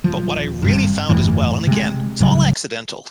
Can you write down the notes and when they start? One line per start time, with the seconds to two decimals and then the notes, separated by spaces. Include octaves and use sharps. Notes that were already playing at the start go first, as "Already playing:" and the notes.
0.04 D#1 F3
0.62 G#1 G2 C3
1.09 G1 F2 A2 E3
1.67 C3 G#3
2.20 C2 A2 C#3 F#3